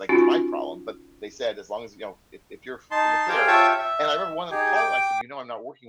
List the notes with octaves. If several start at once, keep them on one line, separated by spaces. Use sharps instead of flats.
C#4 D#4 F4 F#4
D#4 A5 C6
G4 G#4 C5 F5 G5
F4 C#5 E5 G5 A5
E5
D#4 G4 G#4
G5 D6